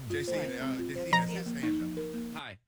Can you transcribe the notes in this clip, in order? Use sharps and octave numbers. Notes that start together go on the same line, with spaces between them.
F4
C5
C4
C4
F4
C5
F3 A#5
A#4
A#3
D#4
F3
A#4
A#3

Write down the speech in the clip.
JC, uh, JC has JC his hand up. Hi.